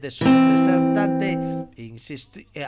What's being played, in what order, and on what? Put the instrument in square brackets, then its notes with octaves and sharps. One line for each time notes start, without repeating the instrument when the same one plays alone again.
[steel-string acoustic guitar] E3 C4